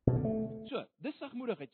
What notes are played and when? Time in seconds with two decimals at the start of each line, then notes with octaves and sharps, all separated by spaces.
0.07 B2
0.16 D3
0.25 A3